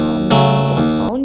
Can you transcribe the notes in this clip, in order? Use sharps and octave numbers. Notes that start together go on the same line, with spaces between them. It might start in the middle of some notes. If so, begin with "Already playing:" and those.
Already playing: D#2
C#3 F#3 A3
D#2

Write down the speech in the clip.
haben, weil man, also Frauen,